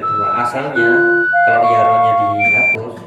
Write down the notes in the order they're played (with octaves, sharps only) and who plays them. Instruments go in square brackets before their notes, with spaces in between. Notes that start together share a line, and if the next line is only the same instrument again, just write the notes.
[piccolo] E6
[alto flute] F4 [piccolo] F#6
[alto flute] F5
[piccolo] C#6
D7